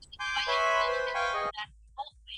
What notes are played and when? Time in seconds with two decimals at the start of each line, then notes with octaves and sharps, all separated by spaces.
0.20 G#5 C6 D6 G6
0.48 B4 C#5 E5 G#5 B5 C6
0.88 B4 C5
1.15 F5 G5 G#5 C#6
1.34 G#4 D#5